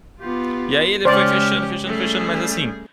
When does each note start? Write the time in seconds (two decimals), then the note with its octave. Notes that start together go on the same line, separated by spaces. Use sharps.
0.20 B3 F4 G4
1.05 C#3 G#3 C#4 G4 C5 D5 F6
1.87 G3 A3 C#4 G#4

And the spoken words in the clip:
E aí ele foi fechando, fechando, fechando, mas assim,